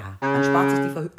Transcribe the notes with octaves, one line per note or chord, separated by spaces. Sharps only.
C#3